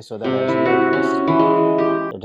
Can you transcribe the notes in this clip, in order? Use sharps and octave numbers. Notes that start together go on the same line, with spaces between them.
C3
E4
F#4
C#4
E3
G#3
G4